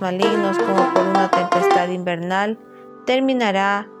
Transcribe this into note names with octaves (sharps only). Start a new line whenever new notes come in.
A#3 E4
F4
E4
F4
A#3
E4
C4 F4
E4
E4 F4
E4
G4
F4
F4
G4
F4 G4